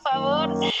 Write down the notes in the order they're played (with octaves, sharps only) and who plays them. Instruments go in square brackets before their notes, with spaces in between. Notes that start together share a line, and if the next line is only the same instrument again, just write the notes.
[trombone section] F#2 D#3 F#3 A#3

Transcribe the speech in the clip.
favor,